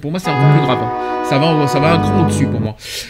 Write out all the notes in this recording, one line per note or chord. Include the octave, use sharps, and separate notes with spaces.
B3 D#4 F#4 G#4
B4
G1 D3 G#3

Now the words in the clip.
Pour moi, c'est encore plus grave. Ça va, ça va un cran au-dessus pour moi.